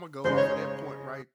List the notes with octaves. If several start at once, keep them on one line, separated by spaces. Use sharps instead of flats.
C#3 G#3 D#4 G#4 C5
C#5